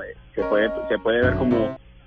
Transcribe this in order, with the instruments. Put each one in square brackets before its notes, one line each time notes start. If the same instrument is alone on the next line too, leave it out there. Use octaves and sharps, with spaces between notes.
[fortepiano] C#4 A#4 [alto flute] D#5
[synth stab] B1 F#2 [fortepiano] D3 F#3 [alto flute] E5
[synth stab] G#2 E4 [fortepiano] C3 [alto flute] C5